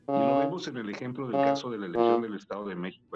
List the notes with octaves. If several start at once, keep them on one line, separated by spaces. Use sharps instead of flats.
C#3
C#3
A#2